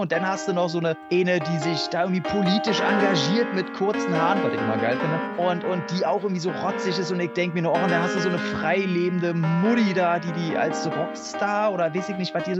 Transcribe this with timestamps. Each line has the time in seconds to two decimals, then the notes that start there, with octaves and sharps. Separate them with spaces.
0.14 D#4 G4
0.35 D#4 G4
1.41 D#4 G4
1.61 F4 G#4
2.25 D#4 G4
2.46 D#4 G4
2.67 G3 A#3
2.78 G#3 C4
2.88 G#3 C4
2.99 A#3 C#4
3.94 A#3 C#4
4.15 C4 D#4
4.36 A#3 C#4
4.57 G#3 C4
4.78 G#3 C4
4.91 C4
5.00 G3 A#3
5.21 G#3
5.42 G#3
5.63 G3 A#3
6.48 G#3 C4
6.69 G3 A#3
7.74 G#3 C4
7.88 G#3 C4
8.03 G#3
8.17 G#3
8.37 G#3
9.43 G3
9.65 G#3
10.28 G#3 C4
10.49 A#3 C#4
10.70 D#4 G4
10.91 D#4 G4
11.34 D#4 G4
11.97 D#4 G4
12.39 D#4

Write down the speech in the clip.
Und dann hast du noch so eine eine, die sich da irgendwie politisch engagiert mit kurzen Haaren, was ich immer geil finde. Und, und die auch irgendwie so rotzig ist. Und ich denke mir nur, oh, und da hast du so eine freilebende Mutti da, die die als Rockstar oder weiß ich nicht, was die ist.